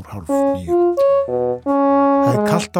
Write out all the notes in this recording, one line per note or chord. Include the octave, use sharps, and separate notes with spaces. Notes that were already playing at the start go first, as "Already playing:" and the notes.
C#4
F4
C#5
B2
C#4
G#3